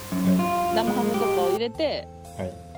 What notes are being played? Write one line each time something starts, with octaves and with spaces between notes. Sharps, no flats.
F#2
F4
G#3
G4